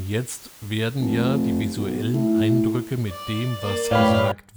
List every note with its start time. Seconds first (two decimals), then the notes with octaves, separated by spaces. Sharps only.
1.00 F1
1.76 B1
2.13 A2
3.09 D5
3.60 A#3 D5
3.91 A2 G4 B4 C#5 D5 F5 B5